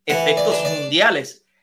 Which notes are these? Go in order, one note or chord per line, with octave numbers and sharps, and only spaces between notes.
E3 F#5
D5
D4
D5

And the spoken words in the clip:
efectos mundiales,